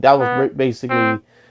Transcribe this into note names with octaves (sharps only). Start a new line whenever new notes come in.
B3
C4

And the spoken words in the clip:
That was basically